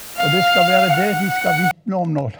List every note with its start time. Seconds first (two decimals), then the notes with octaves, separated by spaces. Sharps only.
0.17 F5
0.95 F#5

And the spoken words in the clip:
Og det skal være det de skal vitne om nå.